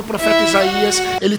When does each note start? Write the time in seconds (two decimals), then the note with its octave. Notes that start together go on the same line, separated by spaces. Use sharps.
0.20 E4 E5
0.65 F#4 F#5